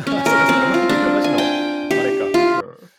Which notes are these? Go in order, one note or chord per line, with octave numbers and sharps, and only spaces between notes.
C#4
A#4
C4
F4
D4
G#5
G5
G4
F4